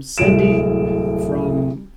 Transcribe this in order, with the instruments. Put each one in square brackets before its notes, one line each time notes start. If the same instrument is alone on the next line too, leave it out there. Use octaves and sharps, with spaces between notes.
[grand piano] D1 C2 G#3 D7 E7